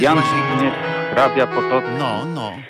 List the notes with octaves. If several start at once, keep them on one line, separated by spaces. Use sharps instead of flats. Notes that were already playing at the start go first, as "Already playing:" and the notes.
C#3
D#3 C#5
C#3
D#3
E3
B4
G#4
F#4
A#4